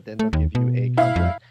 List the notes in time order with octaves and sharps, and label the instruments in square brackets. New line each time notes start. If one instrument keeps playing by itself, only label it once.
[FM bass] A3
D#2
B2
[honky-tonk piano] E4 F5
[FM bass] F2